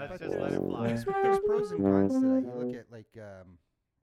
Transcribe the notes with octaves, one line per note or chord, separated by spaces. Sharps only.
F#1
A#2
G4
G#4
G2
C4
B2